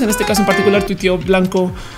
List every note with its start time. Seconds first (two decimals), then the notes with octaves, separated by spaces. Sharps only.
0.10 B4
0.22 G#4
0.36 G4
0.50 F4 G4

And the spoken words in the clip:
En este caso en particular tuiteó blanco,